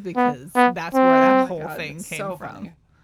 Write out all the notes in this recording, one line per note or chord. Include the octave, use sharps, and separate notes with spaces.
B3
B3
C4